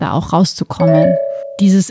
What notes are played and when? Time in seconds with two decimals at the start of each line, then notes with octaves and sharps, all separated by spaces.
0.80 C#5
0.87 E5
0.95 D5
1.02 C#5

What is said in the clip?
da auch rauszukommen dieses